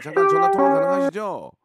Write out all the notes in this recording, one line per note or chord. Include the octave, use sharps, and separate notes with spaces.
G4
C#4